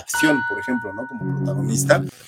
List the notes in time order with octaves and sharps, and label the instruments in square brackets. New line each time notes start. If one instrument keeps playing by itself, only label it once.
[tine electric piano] A#5 F#6
[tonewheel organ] C#3 F#3